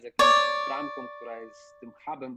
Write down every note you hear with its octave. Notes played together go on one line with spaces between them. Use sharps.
C#5 D5